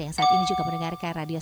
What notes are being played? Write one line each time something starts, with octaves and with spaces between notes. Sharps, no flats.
F#5 D6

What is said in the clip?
yang saat ini juga mendengarkan Radio